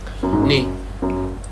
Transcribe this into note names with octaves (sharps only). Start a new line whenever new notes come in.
F#2
G#2
F#2
F#2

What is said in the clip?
Nih.